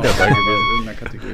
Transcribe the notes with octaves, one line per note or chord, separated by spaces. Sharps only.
F#5
G#5
C#6